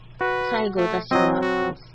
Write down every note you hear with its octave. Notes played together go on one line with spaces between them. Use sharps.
F#4 B4
A3
F#3 C4 D#5
F#4